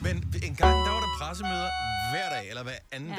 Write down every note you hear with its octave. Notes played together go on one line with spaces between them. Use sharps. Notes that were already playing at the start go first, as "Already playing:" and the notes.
E2 G2 C3
D2 F#3 B5 C#6 E6
F#5